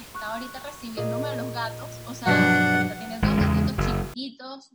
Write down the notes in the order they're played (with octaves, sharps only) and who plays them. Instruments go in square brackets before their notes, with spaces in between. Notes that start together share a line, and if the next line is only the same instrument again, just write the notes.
[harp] C#6 F#6
A#2 G#4 D#5
[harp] G2 B2 F#3 [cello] F3 D4 [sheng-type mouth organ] F#5
[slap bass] G#1 G#3
E2 C#3 G#3
F#1